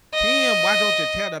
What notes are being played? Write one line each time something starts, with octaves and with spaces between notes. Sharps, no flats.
D#5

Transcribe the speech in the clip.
Tim, why don't you tell the